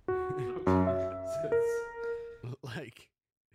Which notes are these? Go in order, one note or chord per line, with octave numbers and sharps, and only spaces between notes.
F#4
F#2
E5
A#4